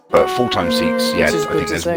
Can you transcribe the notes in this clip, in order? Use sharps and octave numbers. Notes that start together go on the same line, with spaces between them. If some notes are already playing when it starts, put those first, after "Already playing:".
F#4
A#3 C5
G#4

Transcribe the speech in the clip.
But full time seats, yeah, I think there's say.